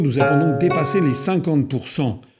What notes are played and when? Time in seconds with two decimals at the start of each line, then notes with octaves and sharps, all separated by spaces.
0.20 C#3
0.70 F#4